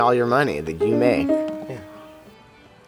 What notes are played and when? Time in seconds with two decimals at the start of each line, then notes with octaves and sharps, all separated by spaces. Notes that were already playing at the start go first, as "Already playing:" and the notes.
Already playing: G#4
0.80 G#4
0.92 D4
1.05 C#4
1.16 C#4
1.29 D#4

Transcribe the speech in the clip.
all your money that you make.